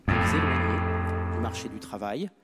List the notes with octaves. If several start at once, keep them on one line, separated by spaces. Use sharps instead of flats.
F2 A2